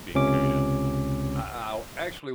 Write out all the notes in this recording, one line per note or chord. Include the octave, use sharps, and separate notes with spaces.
C#2 C3 C#4 D6